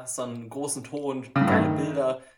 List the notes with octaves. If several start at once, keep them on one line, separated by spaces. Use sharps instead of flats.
C#3
A2
G2
A3
D#3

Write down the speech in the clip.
Hast so einen großen Ton, geile Bilder.